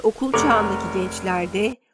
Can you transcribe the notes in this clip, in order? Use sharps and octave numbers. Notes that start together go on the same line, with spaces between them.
F1 A4 A#4 C#5 F#5 D6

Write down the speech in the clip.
okul çağındaki gençlerde